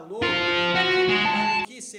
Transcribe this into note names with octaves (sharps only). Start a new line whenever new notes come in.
F4 C5
F#4
G#3
A5